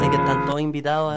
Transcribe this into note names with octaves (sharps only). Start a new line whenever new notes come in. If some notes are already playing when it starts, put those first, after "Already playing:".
Already playing: D#2 C#3 F3 B4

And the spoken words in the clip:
Así que están todos invitados a.